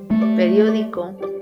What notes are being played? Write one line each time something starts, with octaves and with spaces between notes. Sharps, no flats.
A3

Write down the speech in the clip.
periódico